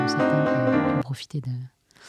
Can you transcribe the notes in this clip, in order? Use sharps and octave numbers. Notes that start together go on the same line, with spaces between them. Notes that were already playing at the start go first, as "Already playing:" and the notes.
Already playing: A2 D4 F#4
C4 D#4
C4 D#4
C4
F#2 D#3 A#3 D4
C4